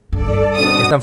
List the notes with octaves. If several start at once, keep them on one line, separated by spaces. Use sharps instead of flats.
G2 A4 D5
B2 D3 C4 F#4 D#6